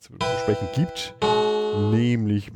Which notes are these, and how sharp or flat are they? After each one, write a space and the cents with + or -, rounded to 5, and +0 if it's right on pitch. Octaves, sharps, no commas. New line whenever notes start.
E4 +5 B4 +0 G5 +0
G#3 +40 D4 -40 F#4 +0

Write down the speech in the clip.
zu besprechen gibt. Nämlich,